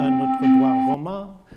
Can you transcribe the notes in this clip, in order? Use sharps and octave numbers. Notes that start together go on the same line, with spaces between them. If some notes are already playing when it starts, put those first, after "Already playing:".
Already playing: C4
C4